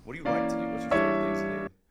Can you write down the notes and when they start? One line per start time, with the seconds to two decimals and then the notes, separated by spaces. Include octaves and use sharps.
0.25 E3 A#3 C#4 D5 F5
0.91 E3 G3 D4 C#5 E5